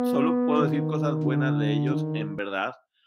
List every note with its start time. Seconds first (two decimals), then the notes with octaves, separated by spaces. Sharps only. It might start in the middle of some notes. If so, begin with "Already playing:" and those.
Already playing: B3
0.58 D#3
1.23 D3
1.89 D#3